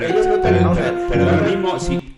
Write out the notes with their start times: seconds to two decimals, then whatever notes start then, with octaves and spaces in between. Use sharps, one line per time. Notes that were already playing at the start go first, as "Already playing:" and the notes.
0.09 F#4
0.44 F#2 F3
0.79 F4
1.13 F#2 C#3 F3
1.81 F3